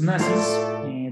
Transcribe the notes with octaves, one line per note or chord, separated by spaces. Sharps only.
A2 A3 F4 A4 C5 D5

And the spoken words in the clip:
nazis, eh,